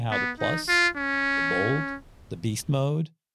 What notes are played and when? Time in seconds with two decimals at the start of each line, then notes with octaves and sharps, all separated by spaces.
0.11 B3
0.39 D#4
0.68 F4
0.96 C#4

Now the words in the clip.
how the plus, the bold, the beast mode,